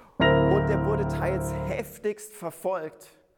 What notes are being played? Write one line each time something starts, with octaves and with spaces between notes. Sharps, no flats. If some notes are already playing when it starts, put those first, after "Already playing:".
D1 C4 E4 A#4 A#6 F7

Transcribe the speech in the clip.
und er wurde teils heftigst verfolgt,